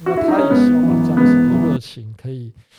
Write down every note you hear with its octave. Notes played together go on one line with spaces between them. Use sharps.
F#4
E4
D#4
C#4
G#1 B3
E3
F#2
G#1 B3
F#2 E3